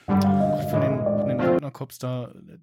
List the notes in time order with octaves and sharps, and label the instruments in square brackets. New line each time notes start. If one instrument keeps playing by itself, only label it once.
[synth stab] G2 D3 G3 [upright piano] F#5
[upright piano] F5
D#5
D#5
[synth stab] A2 E3 G#3 [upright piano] D#5
[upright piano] D5
[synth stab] F3 A3 C4 F4